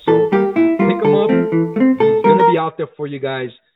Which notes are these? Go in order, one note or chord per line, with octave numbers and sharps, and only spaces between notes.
E3 A4
G3 A#3 G4
A#2 E4
G3 A#3 F4
D3 A4
F3 A3 C4
E3
A3
C4
A2 A4
G3 A#3 A#4
A#4